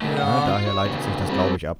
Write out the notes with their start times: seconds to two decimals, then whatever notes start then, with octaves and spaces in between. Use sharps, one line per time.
0.02 B2 A3
0.17 C4 F#5
0.48 F4
0.67 C#5
0.85 A#2 C#3
1.29 G3 C4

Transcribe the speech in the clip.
Ja. Ne? Daher leitet sich das, glaube ich, ab.